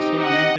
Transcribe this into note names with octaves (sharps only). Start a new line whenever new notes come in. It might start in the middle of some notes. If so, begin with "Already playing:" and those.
Already playing: C4 D#4 G4
D#5 F#5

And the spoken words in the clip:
solamente